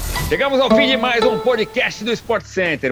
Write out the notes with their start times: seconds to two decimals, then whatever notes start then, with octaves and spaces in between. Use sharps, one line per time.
0.16 B5
0.71 A3
1.22 A4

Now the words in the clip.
Chegamos ao fim de mais um podcast do Sport Center.